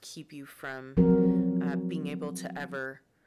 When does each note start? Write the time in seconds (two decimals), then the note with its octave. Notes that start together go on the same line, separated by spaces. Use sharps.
0.97 F3 F#3 C4 F#4 A#4